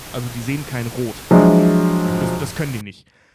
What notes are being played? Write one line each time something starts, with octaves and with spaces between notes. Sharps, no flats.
F3 F#3 G#3 D4 E4